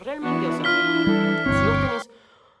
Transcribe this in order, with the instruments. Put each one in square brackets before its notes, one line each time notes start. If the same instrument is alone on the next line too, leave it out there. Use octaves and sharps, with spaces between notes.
[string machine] E3 D4 E4 [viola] B3 F#4
[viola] F4 [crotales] F6 B6 G7
[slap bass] G3 [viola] A4
[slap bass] G1 D2 C4 [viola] C#5 [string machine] G5 C6 D6